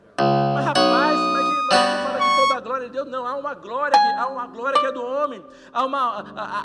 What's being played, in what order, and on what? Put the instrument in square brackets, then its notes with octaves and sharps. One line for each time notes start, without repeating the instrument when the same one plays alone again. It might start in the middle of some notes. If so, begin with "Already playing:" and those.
[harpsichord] C#2
[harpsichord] B1 C#5 F#5 [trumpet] D#6
[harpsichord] G3 B3 F#4
[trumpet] C#6
[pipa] G#5
D5